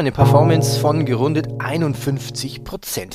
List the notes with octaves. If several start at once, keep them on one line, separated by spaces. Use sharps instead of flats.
A#2 C#3